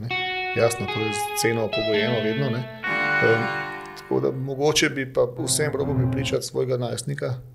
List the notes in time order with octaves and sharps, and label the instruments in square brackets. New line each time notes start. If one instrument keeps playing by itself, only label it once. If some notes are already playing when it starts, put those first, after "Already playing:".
[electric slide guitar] F#4
G#4
E5
A3
[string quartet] D3 G3 F4 [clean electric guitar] F#4
[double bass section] A1 C3
F1 B1 F2 A2 C#3 C4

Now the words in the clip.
Ne. Jasno, to je z ceno pogojeno, vedno. Um, tako da mogoče bi pa vsem probo pripričati svojega najstnika,